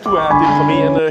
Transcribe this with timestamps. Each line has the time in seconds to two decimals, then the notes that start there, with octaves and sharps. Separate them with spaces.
0.06 D6
0.18 C#6
0.30 D3 G#5 B5
0.50 D3
0.69 C#4